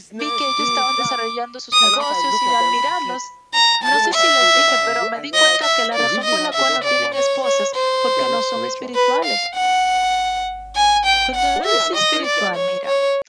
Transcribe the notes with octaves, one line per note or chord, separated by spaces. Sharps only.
D6
D#6
B5
A#5
A5
E5
D#5
E5
D5
D#5
E5
D5
C#5
C#5
C5
B4
F5
F#5
G#5
G5
F#5
E5
D#5
D5
C#5
C#5